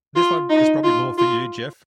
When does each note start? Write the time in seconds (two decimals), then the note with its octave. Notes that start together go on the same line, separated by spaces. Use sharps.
0.15 F4
0.49 D#4
0.83 F4
1.18 F4